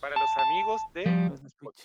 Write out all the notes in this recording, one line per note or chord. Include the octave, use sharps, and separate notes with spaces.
A5
A5
F3 G3